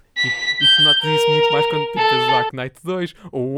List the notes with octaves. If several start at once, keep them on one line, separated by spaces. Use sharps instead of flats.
B6
G6
A#4
A4